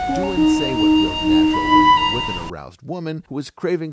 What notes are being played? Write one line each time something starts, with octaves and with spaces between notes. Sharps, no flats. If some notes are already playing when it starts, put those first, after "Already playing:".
Already playing: F#5
C#4
A#5
D#4
B5
A#5